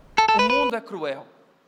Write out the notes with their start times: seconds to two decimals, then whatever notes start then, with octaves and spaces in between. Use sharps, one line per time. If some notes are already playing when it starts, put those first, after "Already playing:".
0.18 A4
0.29 A4
0.39 B4
0.50 B4